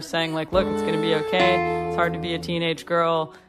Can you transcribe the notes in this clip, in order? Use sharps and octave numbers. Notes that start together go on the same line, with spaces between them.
G#3 D4 A4 D5
E2 F4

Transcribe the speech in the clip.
saying like look it's going to be okay it's hard to be a teenage girl